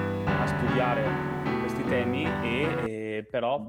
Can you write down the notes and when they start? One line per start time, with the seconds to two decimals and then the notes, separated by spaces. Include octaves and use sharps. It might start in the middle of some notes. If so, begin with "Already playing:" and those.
Already playing: G2 E3 B3
0.27 E1 D2 D3 G3 C#4
0.67 D2 C#3 G3 C#4
1.05 E1 E2 D3 F#3
1.45 B2 A3 E4 G4
1.84 G2 F#3 B3
2.24 E2 D3 G3
2.63 C#3 E3 B3